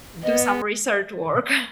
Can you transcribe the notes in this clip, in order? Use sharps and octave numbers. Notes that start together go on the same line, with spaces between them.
B3 D#5